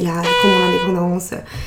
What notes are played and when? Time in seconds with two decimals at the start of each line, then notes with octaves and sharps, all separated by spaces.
0.23 B4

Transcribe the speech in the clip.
là, je prends mon indépendance.